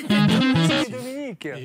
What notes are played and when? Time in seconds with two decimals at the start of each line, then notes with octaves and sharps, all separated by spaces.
0.10 G#3
0.28 F3 A3
0.41 C4
0.55 E3
0.69 D#4 C#5